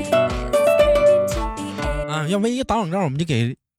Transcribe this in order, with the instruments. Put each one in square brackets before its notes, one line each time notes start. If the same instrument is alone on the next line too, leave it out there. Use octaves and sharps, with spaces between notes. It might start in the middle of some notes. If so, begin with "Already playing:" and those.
[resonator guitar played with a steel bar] B2 E5
A3 D5
E5
D5
B2 D5
A3
D3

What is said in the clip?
啊，要万一打广告，我们就给。